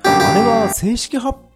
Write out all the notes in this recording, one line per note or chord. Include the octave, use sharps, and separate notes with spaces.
G1 F#2 D3 G3 A#3 G4
G4